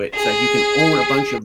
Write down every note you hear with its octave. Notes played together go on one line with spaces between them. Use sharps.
G#4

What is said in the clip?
it. It's like you can own a bunch of